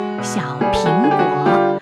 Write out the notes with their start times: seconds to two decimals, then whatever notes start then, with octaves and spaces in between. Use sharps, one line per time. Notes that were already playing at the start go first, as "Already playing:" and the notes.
Already playing: G#3 F#4
0.18 B2
0.61 G3 G#4
0.73 A4
0.86 F#4 G#4
1.04 D3 G#4
1.11 G4
1.19 F#4 G#4
1.46 G3 F4 G4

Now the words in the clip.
《小苹果》。